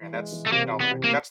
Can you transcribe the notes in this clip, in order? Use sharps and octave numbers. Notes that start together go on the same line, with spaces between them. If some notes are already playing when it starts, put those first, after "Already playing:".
Already playing: E3
G#3
E3
A3
C3 A#3
C3
B3
C3
A#3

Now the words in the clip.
And that's you know that's